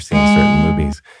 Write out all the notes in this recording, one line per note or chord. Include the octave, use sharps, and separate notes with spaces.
G#3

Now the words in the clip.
seen certain movies?